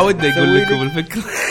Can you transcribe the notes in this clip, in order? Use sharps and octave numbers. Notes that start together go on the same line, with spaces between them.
G5 G6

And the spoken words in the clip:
وده يقول لكم لك- الفكرة.